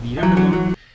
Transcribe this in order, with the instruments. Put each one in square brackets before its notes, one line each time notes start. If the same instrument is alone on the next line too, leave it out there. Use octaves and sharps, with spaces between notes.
[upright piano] F3
[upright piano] E3 [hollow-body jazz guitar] F#3
[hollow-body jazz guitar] F#3
F#3